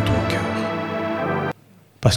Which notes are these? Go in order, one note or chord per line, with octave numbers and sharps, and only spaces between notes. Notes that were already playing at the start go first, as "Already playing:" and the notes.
Already playing: F2 C3 F3 A3 D4 E4 E5
G2 E3 A3
G2 D3 F3 B3 G4 G5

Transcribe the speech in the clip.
ton cœur. Parce